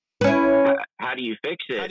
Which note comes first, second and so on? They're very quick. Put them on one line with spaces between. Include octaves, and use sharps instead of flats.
B4 C#4 E4